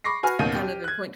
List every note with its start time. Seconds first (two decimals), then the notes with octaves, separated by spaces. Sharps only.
0.04 B5 C#6 D6 A#6 C7
0.23 F#4 B4 G#5 C#6 F6
0.39 A1 D#2 B2 G6 D#7
0.55 G4
0.84 F#6 G#6